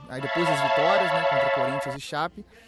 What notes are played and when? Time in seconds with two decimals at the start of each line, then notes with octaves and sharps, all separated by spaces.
0.16 C#5 E5 F5 A5 B5